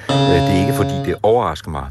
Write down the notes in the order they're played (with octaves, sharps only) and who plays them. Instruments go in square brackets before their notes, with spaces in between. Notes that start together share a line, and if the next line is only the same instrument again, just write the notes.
[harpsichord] C#3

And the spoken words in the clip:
Øh, det er ikke fordi, det overrasker mig.